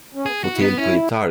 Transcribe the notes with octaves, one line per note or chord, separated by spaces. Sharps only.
C#4
B3 G#4
B3 F#4
E4
B3 D#4
C#4 E4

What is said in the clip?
få till på gitarr.